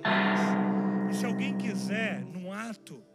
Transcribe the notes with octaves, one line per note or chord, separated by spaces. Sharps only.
C3 F#3 G3 E5 A5